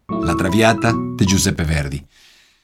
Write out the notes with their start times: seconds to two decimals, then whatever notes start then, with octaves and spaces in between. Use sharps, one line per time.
0.09 A2 F#3 A3 E4 C#6
0.23 E6
0.28 C#6
0.49 B5
0.68 B5
0.78 E6
0.88 E2 B2 F#3 C#6
1.27 B5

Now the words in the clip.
La Traviata de Giuseppe Verdi.